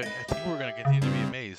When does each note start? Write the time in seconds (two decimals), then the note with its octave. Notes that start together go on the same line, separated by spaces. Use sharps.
0.02 B4 D#5
0.28 G4 G#4 E5
0.85 C#3
1.02 G2 C4 E4